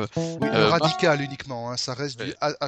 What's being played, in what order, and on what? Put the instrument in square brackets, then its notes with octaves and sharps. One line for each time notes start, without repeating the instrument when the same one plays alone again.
[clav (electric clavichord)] E3
[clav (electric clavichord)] A3 [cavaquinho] F5 G5
[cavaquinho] F#4 F5 C#6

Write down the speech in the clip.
Euh, oui, euh, radical uniquement, hein, ça reste du